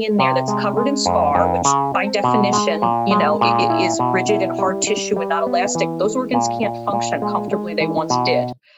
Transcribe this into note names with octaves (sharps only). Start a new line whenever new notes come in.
C3
G#3
G#3
F2
F2
C#3
C4
B2
G#3
A#2
G#3
A#2
E4
B2
E4
G3
G3
G3
B3
E3
G#3
A#2
A#2
A#2
G#3
G#3
E3
B2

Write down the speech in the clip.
in there that's covered in scar, which by definition, you know, is rigid and hard tissue and not elastic, those organs can't function comfortably they once did.